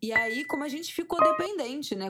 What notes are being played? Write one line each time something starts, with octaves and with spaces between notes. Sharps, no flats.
B6
D#5 C6 D#6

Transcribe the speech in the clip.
E aí, como a gente ficou dependente, né?